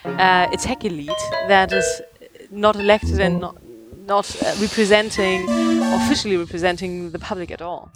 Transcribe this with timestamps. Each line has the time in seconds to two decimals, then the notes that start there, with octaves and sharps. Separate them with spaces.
0.05 C#3 F3 D4 F4 A#5
1.08 D#5 C6
1.32 C#5 E5 B5
1.71 A#4 B4 E5 G6 A6 E7
2.79 A5
3.03 E2
3.23 F3
5.16 F4 C6 B6
5.47 A#3 E4 D5
5.81 C#5 G5 A5